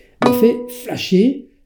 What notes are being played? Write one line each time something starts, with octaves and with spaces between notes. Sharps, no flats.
B3 B4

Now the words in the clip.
m'a fait flasher